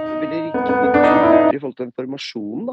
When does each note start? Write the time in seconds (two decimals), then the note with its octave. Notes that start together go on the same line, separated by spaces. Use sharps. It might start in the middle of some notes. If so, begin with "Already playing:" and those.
Already playing: D#4
0.54 B3
0.69 B3
0.84 B3
0.94 D4
1.04 D#4
1.14 D#4
1.23 E4
1.32 D#4